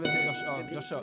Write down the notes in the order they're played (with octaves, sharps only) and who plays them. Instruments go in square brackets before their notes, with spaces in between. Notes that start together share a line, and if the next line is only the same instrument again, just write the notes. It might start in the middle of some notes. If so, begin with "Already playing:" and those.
[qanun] F#5